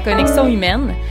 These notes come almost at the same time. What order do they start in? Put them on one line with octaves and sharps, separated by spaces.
A4 E5 C#4 D#5 D4